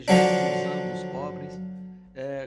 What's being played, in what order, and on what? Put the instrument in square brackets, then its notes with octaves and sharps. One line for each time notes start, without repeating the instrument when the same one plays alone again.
[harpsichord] D3 F3 F#3 D4